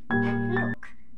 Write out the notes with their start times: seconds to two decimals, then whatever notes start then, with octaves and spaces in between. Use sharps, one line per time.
0.10 A#2 G3 A#3 G#6
0.57 A6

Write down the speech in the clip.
And look,